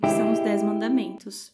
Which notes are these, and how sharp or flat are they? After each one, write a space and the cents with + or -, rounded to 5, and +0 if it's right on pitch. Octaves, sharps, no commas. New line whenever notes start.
G#3 +0 E4 +0 G4 +0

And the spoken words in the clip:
que são os 10 mandamentos.